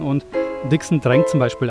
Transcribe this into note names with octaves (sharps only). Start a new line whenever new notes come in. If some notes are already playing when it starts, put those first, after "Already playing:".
Already playing: F#4 E5
C#4 E4 G#4 C5
E4 A4 C5 E5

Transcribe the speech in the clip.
und Dixon drängt zum Beispiel